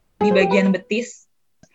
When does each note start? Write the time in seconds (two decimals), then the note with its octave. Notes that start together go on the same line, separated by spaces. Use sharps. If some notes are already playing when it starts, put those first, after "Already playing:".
0.21 G#4
0.31 C5
0.41 G4
0.51 B4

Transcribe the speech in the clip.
di bagian betis?